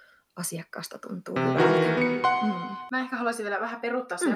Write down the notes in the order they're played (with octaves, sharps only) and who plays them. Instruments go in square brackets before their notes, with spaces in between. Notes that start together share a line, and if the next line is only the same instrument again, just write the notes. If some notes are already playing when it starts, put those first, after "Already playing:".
[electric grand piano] C3
D#3 E3 F#4 A#4
B3 C#7
F#5 C6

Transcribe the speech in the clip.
asiakkaasta tuntuu hyvältä. Kyllä. Mm. Mä ehkä haluaisin vielä vähän peruttaa sen mm.